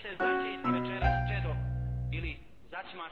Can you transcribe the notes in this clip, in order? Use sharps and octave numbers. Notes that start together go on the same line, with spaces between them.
C#4 F#4 F#6
B2 E6
B1 F5 G5